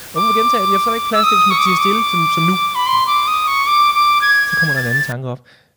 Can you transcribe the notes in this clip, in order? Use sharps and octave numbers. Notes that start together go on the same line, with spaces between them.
D6
E6
D#6
C#6
D6
C#6
D6
B5
C6
D6
D#6
C#6
D6
D6
G#6
G#6
G#6
A6
A6